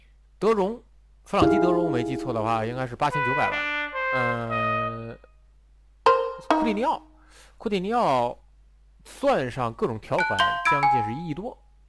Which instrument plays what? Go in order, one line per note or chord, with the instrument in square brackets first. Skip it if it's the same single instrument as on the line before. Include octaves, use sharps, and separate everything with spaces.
[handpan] D#4 E4 G4 G#4 F5
[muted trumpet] B4
D4
C5
D#5
[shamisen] A#4 C5
D#4
[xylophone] A5 F#6
F5 C6 G6 G7
B5 E6 G#6 D7
G#5